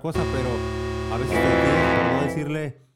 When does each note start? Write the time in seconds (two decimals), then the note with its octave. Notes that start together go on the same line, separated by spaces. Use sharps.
0.14 D2 A2 F#4
1.30 F2 E3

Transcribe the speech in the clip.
cosa, pero a veces te detienes por no decirle